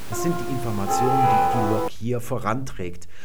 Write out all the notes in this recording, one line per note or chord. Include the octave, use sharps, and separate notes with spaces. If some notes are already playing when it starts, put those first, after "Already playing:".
F4
C4 G#4 A4
B4 C#5
B3 E4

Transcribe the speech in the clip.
Das sind die Informationen, die die Log hier voranträgt.